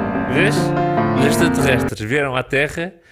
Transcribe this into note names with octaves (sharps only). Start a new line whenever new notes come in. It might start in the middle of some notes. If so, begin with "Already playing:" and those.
Already playing: A1 G2 A#3
A1
D3
F3
F4
A2
A#3
F2
F1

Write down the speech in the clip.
vês? Os extraterrestres vieram à Terra